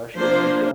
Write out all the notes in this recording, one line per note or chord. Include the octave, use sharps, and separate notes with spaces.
F3 A#3 D4 C5